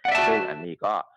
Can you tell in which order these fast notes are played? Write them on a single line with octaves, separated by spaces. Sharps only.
F#5 D5 E5 A5 F#4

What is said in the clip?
ซึ่งอันนี้ก็